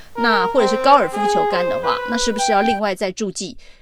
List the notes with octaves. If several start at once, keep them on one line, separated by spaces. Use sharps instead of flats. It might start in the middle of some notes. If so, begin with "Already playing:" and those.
A#4
C4
G#4
C5
B4
G5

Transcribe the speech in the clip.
那或者是高尔夫球杆的话，那是不是要另外再注记